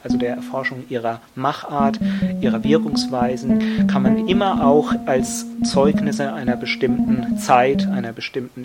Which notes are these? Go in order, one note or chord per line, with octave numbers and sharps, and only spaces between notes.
B3
A3
G3
F#3
A3
A3
B3
A#3
A3
G3
A3
B3
A#3
A#3
B3
A#3
A#3
A#3
F#3
G3
G#3
A3
A#3
B3
A#3
A3
A#3
G#3
G3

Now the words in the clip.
also der Erforschung ihrer Machart, ihrer Wirkungsweisen, kann man immer auch als Zeugnisse einer bestimmten Zeit, einer bestimmten